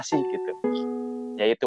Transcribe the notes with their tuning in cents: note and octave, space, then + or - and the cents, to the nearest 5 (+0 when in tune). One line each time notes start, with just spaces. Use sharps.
F#4 +0 A5 +10
B3 +0 G#4 +15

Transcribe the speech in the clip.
sih gitu. Ya itu